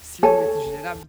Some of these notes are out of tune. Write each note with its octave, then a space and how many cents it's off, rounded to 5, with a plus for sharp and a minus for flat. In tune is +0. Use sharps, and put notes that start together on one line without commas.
A4 -5 C#5 +0 G#5 +0